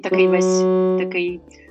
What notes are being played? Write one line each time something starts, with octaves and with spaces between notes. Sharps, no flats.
F#3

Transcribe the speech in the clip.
такий весь такий,